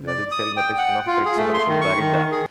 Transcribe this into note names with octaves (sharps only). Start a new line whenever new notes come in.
D5
D#6
G5
F#5
F4
G#4
A3
C6
D#3
C#6
D#3
G#4